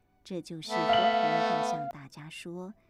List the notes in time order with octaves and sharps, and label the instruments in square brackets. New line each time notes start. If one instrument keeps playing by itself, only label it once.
[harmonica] A3 B3
[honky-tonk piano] F5 F#7